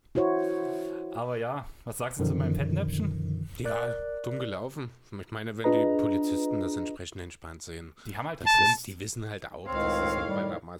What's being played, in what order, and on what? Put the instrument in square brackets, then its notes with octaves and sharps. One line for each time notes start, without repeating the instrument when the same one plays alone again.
[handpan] E4 F#4 C5 C#5
[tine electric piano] F#2 B2 D3 D#3 F3
A#4 D5 F#6
[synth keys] D4 F4 G#4 B4 D#5 A#5
[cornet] A5
[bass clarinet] C#2 [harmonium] A2 D#3 [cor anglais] C4 [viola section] C#5 F5
[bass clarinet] G3